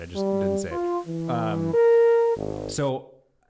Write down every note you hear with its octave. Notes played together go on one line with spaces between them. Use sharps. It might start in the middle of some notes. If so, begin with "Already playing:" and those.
G3
F4
E3
A#4
G#1